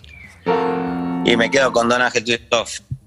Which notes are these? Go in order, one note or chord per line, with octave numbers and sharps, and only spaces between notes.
F2 F#4 A4 A#4 F5